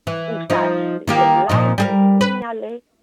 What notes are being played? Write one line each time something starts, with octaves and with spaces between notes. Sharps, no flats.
E3
F3 D#4
D#3 A#3 G4
A#2 F3 D#4
G3 G#4 A#4
B4